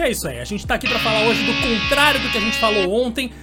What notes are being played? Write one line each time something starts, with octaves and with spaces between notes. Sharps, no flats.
C#4 D#5